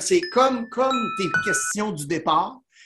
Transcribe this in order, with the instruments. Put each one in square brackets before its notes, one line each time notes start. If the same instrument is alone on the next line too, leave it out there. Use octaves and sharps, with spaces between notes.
[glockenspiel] A6
E6 D#7
[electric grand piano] F#6